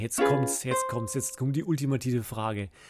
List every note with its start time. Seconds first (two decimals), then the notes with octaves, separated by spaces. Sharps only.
0.18 C#4 F4 G#4 B4
0.71 C5